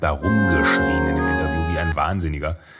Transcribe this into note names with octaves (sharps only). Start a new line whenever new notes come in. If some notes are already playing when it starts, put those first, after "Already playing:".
C#3 F#3 A#3 C#4 C5
G#4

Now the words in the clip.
da rumgeschrien in dem Interview wie ein Wahnsinniger.